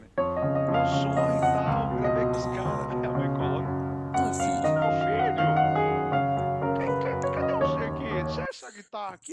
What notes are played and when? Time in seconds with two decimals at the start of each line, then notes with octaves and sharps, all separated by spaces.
0.18 F2 C#5
0.36 D#5
0.42 C#3
0.55 D#5
0.68 F2
0.74 F5
0.92 C#3 F5
1.17 F2 D#5
1.41 F2 F#5
1.66 C#2 F5
1.91 B2
2.04 D#5
2.16 B2
2.41 B2
2.65 C#2
2.90 B2
3.15 C#3
3.40 F#2
3.65 F#2
3.90 F#2
4.14 F#2 F#5
4.40 F#2 F5
4.64 D#3 D#5
4.82 F5
4.88 F#2
5.01 F5
5.13 F#2
5.19 F#5
5.38 D#3 F5
5.56 F#5
5.63 F#2
5.75 G#4
5.88 F#2
6.12 C#3 F5
6.37 F#2 F5
6.62 C#3 A#4
6.87 C#3 B4
7.05 B4
7.12 F#2
7.23 C#5
7.36 F#2
7.42 D#5
7.61 D#2 C#5
7.85 D#2
8.11 D#2